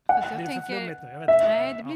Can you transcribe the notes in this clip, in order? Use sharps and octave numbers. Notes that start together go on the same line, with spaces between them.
F#5
E5